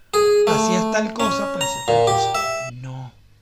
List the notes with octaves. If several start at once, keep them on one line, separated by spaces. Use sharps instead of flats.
G#4
A3
C#4
A#5
A#2
G4
E5